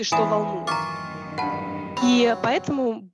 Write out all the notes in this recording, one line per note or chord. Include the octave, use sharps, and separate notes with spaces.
E2 E3 D4 C5 G#5 D#6 E7
F#2 A2 D#3 F4 A#5 C#6 D6
G2 B4 F#5 A5
F#3 C4 B5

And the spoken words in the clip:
и что волнует. И поэтому